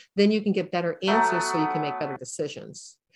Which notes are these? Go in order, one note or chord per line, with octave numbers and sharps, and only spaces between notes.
F#3 A3 B3